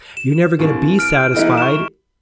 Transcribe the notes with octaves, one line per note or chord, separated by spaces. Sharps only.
E7
C2 G2 C3
F6 D7
E3 D#4 E4
C#6 E7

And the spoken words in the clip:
You're never going to be satisfied